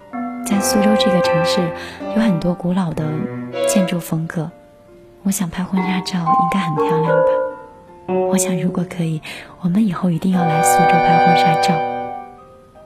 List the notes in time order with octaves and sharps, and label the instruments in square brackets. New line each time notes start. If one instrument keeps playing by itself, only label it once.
[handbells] B3 [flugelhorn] F5
[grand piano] F2 E3 F3 [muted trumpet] G4 [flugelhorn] C5
[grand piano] F2 [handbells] A5
[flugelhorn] G3 [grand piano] D4
[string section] B2
E4 B4 C#5 F5
[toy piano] D#4 G4 F#5 A#5
G5 C6
D4 A#4 A5 C#6
B4 C5 D5 B5
[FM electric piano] F#3
[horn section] B2 B3 D5 F#5 G5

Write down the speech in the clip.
在苏州这个城市有很多古老的建筑风格，我想拍婚纱照应该很漂亮吧。我想，如果可以，我们以后一定要来苏州拍婚纱照。